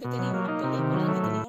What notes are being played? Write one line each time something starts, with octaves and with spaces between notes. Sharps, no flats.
B2
F#3
A#3
D#4
C3
D#3
F#3
A3
A2